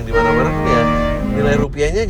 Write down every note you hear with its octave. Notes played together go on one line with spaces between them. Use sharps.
D#3 A#3 A#4
D5
A#2 G#3 C4